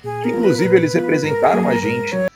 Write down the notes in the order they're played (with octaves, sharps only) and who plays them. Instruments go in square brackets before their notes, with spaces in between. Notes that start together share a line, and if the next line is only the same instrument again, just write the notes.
[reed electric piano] A#2 [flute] G#4
[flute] A#4
[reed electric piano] F3 B3 F4
[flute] B4
A#4
[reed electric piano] A#2 [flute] B4
[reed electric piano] F3 B3 F4
[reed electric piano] G#2 [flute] A#4
[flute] G#4
[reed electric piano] F#3 A#3
[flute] A#4
[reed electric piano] G#2 [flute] A#4
[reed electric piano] F#3 [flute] C#5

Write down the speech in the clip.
que inclusive eles representaram a gente